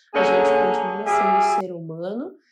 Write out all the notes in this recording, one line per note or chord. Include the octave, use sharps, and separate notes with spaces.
D3 A#3 C#4 G#4
G3 F#4 G#4 E5 G#5